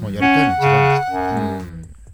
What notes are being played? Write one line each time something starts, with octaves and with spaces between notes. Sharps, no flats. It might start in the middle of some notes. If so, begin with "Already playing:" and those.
C#4 F#5
C#3
F#2